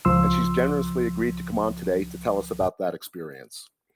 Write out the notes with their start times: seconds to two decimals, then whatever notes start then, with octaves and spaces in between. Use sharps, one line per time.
0.05 C#2 F3 C6 E6